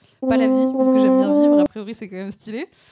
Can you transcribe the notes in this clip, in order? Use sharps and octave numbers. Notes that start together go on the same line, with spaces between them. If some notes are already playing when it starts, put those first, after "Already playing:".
C4
C4
D4